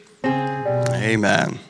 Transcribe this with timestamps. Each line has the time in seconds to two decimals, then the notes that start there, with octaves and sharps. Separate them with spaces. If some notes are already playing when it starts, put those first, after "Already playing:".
0.24 C#3 C4 G#4
0.65 B2 G3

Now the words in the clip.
Amen.